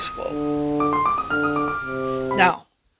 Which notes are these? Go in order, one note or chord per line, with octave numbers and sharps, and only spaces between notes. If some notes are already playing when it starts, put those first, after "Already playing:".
Already playing: D#6
D3
D6
C6
D6
D#6
D3 F6
D#6
D6
D6
C3
B5